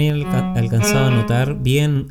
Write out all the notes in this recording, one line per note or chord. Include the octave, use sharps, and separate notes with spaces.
F#3
G#3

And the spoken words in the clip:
hayan alca- alcanzado a notar bien